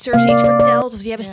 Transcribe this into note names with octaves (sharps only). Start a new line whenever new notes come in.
C3 A#3 F5
D5
D5
D5